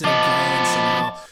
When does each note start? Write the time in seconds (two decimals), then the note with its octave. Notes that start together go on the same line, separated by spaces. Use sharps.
0.04 F3 B3 D#5 A5 D6